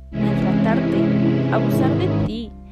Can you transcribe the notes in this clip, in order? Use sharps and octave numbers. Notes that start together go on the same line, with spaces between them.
C3 E3 G#3 C#4 E4
G#2 D#3 G#3 C#4 E4